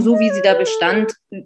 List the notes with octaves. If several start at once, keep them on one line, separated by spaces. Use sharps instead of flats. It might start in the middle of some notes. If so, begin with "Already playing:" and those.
D#5
C#5
B4
A4
B4
A4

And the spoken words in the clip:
so wie sie da bestand,